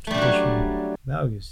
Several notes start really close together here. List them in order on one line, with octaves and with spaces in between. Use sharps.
A3 G3 D4 F#4 F#3